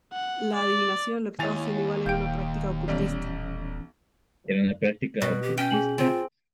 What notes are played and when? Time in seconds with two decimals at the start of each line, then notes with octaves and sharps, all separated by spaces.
0.13 F#5
0.55 D5
1.39 D#2 E4 C#5 G#5 A6 F7
2.06 D#1 F5 G5 G6 D7
2.88 B1 E3 G3 C#4
5.22 B2 G3
5.42 G4
5.57 C#4 G5
5.71 G#4 G#5 F#7
5.98 C4 F4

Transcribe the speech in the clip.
la adivinación, lo que estabas haciendo igual era una práctica ocultista. Era una práctica ocultista.